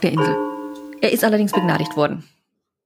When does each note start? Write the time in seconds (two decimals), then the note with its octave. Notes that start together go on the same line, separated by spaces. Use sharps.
0.17 D4 D#4 G#4 C5 B5 C#6
1.53 D#4 E5 F5 A5 B5 C6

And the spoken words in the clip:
der Insel. Er ist allerdings begnadigt worden,